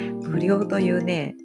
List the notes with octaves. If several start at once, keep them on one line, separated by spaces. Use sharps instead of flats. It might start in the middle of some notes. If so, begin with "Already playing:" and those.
Already playing: A#2 G3
F3 D#4
G3
A#2 A#3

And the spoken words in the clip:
無料というね